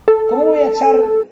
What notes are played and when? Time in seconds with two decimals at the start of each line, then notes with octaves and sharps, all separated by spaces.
0.08 A4